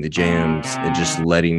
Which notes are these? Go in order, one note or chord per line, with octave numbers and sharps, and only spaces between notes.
A#2
C3
D#3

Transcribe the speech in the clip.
the jams and just letting